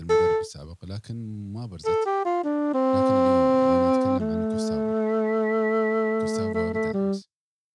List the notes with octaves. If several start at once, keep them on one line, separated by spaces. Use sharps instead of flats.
A4
A4
G4
F4
D4
C4
A3
A3
A3
G3